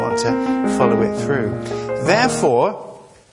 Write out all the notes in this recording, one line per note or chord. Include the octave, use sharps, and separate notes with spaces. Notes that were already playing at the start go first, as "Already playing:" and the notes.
Already playing: A#3 A#4
A#4
C4
C4
G#3
G#3
G#3
A#2
A#2
A#2
G#4
C5
D#3
A#3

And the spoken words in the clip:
want to follow it through. Therefore,